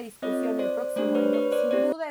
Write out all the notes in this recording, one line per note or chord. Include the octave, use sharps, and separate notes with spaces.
C4 F4 A4 C#5 D#5
C5 D5
A3 D4 G4 C5 D5
B4 C#5
B4 C#5
C5 D5
C4 E4 G4 C5 D5